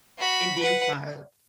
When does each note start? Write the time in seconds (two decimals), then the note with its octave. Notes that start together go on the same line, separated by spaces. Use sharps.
0.19 F#4 B5
0.60 B4 F#5